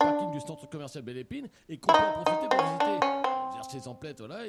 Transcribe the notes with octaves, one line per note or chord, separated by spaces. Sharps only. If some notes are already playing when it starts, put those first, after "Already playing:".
D4
E4
D#4
D#4
C4
C#4
D4
C#4
C4